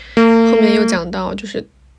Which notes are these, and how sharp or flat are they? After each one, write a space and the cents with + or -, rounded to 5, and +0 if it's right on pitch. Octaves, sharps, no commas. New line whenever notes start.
A#3 -40